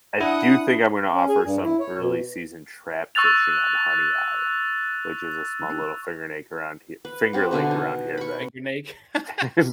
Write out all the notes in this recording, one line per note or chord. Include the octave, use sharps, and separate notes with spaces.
D4 E4 F#5 D#6
C#4
G#4
G2
E4
C#5
B2
C#6 E6 F#6 A6 F7
B4
C4 G4 F#5
B2 D3 E5 G#5
D#4
B5 C#6